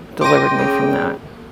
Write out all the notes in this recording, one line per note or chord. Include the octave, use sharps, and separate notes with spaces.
G5 C6 D6 A#6 D#7
C#3